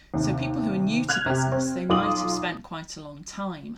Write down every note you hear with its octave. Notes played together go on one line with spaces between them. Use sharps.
D#2 C3
F6 F#6 G#6 F7
C3 G4
C4
B1 F4 D6 D#6 F#7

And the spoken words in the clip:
So, people who are new to business, they might have spent quite a long time